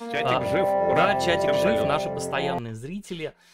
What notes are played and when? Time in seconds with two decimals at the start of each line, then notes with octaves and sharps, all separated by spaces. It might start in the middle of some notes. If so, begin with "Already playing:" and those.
Already playing: A#3
0.12 C3
0.32 F2 G3
0.52 C3
0.72 F2
0.92 C3
1.13 F2
1.33 C3
1.52 F2
1.72 C3
1.92 F2
2.12 C3
2.32 F2 F3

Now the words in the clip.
Чатик а, жив. Ура. Да, чатик Всем жив, салют. наши постоянные зрители.